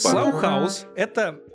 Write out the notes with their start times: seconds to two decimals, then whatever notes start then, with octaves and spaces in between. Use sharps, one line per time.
0.07 C4
0.16 B2
0.24 C#4
0.32 D#3
0.40 G3